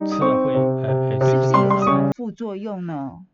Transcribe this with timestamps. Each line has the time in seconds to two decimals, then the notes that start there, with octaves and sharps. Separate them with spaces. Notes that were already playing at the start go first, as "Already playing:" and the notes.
Already playing: G3 D#4
0.12 D#6
0.21 C4 C#6
0.54 C3
0.88 C3
1.21 C3
1.54 G3 C6
1.70 C6
1.82 D#6
1.87 C#3 C#6